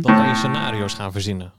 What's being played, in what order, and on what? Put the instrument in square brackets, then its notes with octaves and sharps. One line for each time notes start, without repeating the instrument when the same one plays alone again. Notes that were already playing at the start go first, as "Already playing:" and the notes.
[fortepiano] A2